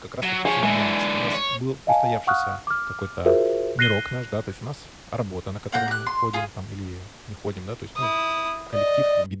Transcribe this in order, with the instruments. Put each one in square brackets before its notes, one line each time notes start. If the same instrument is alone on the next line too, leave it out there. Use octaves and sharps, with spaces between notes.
[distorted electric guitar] F#3
[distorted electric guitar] F3 C#5 [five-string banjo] G#4
[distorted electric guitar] D3 E3 [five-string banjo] G#3
[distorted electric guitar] C#5
[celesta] D#5 F5 G#5 A5
F5 F#5 C#6 D#6 F6 F#6
D6 F6
F4 F#4 G#4 A#4 C5 E5
F#6 A#6 C7 D#7 G7
[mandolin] A#3 F#5 A#5 G6
G4 F#6
C6
F4 G#4
[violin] E4 D#6
[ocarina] D5 [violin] D#5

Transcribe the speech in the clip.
как раз-таки все меняется. У нас был устоявшийся какой-то мирок наш, да, то есть у нас работа, на которую мы ходим там или не ходим, да, то есть, ну, коллектив, вид